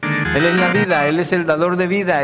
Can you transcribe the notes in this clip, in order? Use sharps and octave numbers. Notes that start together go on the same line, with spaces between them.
D3 D#3 G#3 A#3 D4 A4
D#2 F3 G#3 G#4 F#5 A5
D#4 G4 E5 F#5 A#5
G#3 A#3 C4 F#4 D5 F5
B2 D#3 A#3 G5 A#5
D5 E5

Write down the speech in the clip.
Él es la vida, Él es el dador de vida.